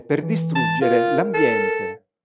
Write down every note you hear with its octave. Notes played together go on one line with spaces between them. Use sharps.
E3
A5
F4 A#4
A4